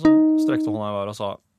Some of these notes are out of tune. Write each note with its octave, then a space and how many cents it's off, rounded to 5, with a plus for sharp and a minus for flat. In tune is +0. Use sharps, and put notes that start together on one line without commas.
D#4 +5